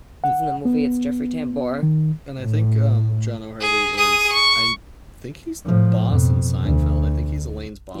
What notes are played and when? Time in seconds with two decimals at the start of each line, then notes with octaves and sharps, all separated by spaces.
0.24 F#5
0.65 B3
1.83 D#3
2.38 A2
3.61 G#4
3.97 G#4 D#6
4.33 C#6
5.66 A2 F3
6.09 F2 B2
6.63 D2